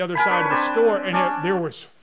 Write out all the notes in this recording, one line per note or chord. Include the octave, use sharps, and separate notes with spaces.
A#4 G#5 B5
D4 B4 C#5
C4 D4
C#4 D4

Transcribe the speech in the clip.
other side of the store, and it, there was